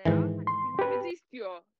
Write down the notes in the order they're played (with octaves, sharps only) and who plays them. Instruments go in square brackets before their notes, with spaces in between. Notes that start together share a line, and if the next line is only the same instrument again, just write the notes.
[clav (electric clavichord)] G#2 D#3 E3
[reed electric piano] C6
G4 B4